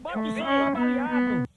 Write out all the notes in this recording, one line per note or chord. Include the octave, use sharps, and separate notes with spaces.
A3
C#4
B3
B3